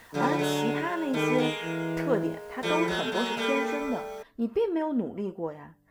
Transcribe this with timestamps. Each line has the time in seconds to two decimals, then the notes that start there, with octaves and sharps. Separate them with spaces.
0.14 D3 F3 G3
0.33 A3
0.39 F#3 G#3
1.13 D#3 G3 A3
1.38 G#3 A#3
1.63 E3
2.63 F3 G3 A3
2.88 F#3 G#3
3.03 A3
3.12 F#3 G#3 A#3
3.37 G3 A3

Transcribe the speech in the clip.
而其他那些特点，它都很多是天生的，你并没有努力过呀。